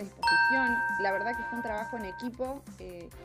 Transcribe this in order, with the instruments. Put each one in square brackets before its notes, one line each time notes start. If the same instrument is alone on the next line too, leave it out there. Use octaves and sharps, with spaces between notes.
[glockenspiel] A#5 G6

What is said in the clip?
a disposición. La verdad que fue un trabajo en equipo, eh,